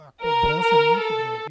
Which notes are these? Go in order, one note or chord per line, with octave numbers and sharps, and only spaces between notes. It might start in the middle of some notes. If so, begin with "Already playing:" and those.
A#4
A#4
A4